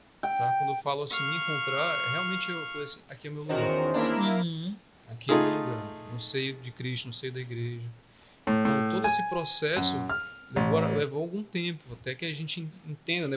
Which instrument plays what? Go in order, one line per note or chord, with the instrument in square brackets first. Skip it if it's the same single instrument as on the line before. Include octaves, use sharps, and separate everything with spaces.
[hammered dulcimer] G5
[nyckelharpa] F5 C#6
[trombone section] E2 C#4 C5 [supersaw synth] D#3 [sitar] D#4 F#4 A#4
[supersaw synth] A#3 E4 A#4 [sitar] D4
[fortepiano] A3 D#4 F4 G#4
A2
A2
G#5
F#2
F6
A1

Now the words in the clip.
Tá? Quando eu falo assim, me encontrar, é realmente eu falei assim, aqui é o meu lugar. Uhum. Aqui é o meu lugar, no seio de Cristo, no seio da igreja. Então todo esse processo levou, levou algum tempo, até que a gente entenda, né?